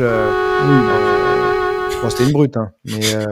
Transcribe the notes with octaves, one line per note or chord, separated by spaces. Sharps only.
F#4 G#4